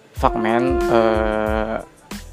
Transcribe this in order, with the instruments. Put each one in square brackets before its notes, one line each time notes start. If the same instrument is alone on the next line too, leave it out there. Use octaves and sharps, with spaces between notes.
[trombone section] F4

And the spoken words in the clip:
fuck man uh,